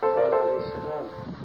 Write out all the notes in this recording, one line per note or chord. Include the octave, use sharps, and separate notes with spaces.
A4 C5
A#4 D5
A4 C5